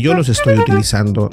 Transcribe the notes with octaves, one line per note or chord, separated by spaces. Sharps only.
F#4
D5
C#5
A#4
G4